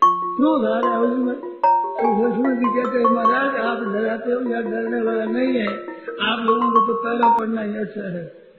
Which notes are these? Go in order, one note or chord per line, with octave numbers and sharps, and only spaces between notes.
F4 C#6
F4
C5
C5
F4 C6
C#5
F4
F4
C#5 A#5
G4
G5
G4 G#5
G4
F4 F5
F4 C6
C5 E6
C5 C#6
G4 C#6
C#5
G4
G4
C#5
A#4
F4
F4
F4
F4
F4
F4
C#5 E6
E4
A#4
A#4
A#4 C#6
C6
A#4
C#6
A#4
C#4
A#5